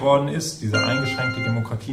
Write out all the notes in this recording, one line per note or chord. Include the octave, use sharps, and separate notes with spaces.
C4 F6 C7